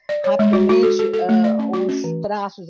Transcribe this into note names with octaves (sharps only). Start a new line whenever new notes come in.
D5
C#5
G#3
F#4
F#4
A4
A4
A4
A3
D5
C#4
F#4
C#4
E3